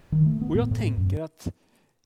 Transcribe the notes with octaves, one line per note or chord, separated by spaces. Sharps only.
D#3
A3
B3
A2
A2
F#2